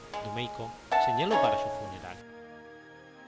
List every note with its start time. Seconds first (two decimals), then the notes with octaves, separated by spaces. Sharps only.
0.14 G#3
0.91 E5 F#5 A5
1.31 A3 C#4 D#4 C#5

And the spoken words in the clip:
Dumeico señaló para su funeral.